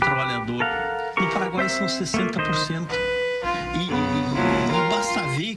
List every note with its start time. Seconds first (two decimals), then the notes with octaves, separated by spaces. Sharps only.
0.02 G4 B4
0.60 A4 A#4 F5 F#5
1.17 E3 G4 A#4 C#6
1.58 C4 C5 E5 E6
2.14 A3 A#3 F4
2.38 D#3 C5 D#5
2.88 B4
3.44 F4
3.88 F#2 C#3 B3
4.34 D#2 F3 F#3 E4
4.71 F4 A#4 F5 G5
5.05 F4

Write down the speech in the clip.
trabalhador. No Paraguai são 60%. E, e, e, basta ver